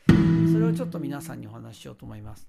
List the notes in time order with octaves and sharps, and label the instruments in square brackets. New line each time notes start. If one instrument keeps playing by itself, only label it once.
[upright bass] E3